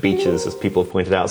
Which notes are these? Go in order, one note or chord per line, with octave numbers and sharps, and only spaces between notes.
G4
F#4
G4
C5
A#4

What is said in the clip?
beaches, as people have pointed out.